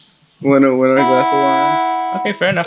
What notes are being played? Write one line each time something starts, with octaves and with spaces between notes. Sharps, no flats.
E4 F#5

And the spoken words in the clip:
Winner, winner, glass of wine. okay. Fair enough.